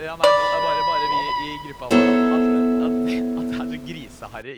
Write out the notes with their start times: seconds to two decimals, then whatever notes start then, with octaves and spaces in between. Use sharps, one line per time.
0.24 D5 B5
1.91 B3 D#4 E4 A4 C5 C#5